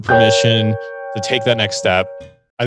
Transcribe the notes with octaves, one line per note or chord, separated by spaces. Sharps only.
A#4 C#5 G5 G6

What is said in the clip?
permission to take that next step, I